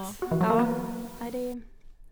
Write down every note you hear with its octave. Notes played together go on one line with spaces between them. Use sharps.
F#4
E3
F#3
A#3
B3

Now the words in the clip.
att, ja. Nej, det är...